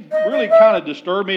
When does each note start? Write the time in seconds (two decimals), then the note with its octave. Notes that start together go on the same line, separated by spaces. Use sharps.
0.12 D#5
0.31 D#5
0.50 E5